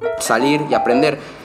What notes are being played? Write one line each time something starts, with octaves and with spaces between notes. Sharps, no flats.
A4 A#4 E5
D#5 F5
D#4 D5 A5
E5 G5 G#5
D#4 B4 E5 F5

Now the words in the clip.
salir y aprender.